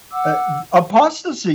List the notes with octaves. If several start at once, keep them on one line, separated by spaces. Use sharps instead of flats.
F#5 D6 E6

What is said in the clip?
uh, apostasy.